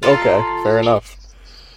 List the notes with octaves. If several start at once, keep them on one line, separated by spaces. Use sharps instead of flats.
F4 A4 A#5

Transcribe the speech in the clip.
okay, fair enough.